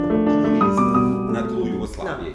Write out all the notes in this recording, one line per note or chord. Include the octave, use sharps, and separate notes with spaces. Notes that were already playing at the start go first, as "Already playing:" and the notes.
Already playing: F3 D4
A3
D4
A3
G3 D#6
B2 D6
B2 D#6
B2
A3
A3
F#3